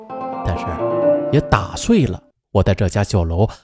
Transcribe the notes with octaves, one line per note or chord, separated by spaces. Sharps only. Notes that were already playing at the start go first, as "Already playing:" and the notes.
Already playing: A3
C4
C4
A#3
A#3
A#3
A3
A#2
E3
D3